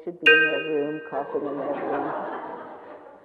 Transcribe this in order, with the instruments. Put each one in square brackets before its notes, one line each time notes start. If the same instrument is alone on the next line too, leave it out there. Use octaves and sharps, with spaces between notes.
[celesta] A#4 G6 A#6 D#7 F7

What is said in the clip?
should be in their room coughing in their room.